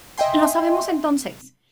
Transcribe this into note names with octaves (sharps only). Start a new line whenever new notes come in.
D#5 E5 G5 G#5 C6